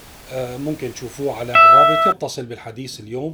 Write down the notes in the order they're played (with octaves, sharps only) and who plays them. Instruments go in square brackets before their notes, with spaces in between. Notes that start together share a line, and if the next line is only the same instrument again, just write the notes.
[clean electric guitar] E5